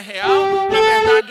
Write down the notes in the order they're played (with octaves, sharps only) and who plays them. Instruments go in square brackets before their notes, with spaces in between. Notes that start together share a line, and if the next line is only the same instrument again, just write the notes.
[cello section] G4
A4